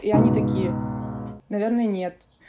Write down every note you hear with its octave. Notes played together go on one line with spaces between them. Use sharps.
C#2 G#2 B2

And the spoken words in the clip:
И они такие, наверное, нет.